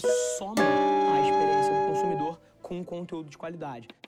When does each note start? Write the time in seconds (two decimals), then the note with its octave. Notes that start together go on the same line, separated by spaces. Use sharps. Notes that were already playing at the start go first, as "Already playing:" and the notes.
0.04 B4 D#5
0.57 G3 D4 D#4 C#5 G#5